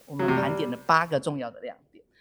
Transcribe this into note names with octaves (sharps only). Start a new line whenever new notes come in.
F#3
C3
G3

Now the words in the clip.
我们盘点了八个重要的亮点。